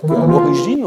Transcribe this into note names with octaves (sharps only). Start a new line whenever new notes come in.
D#3
E4
A#3
E3
F4